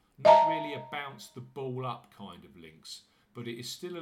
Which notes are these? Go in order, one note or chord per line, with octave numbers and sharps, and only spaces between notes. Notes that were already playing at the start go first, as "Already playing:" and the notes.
D#5 E5 A5 A#5